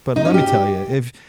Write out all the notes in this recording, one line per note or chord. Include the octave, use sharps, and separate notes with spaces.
D#4
C#4
G4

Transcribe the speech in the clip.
but let me tell you, if